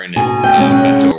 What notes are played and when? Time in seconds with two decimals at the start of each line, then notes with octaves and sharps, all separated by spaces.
0.16 B2 G#5
0.44 G5
0.57 G#3 C#4
0.71 F#5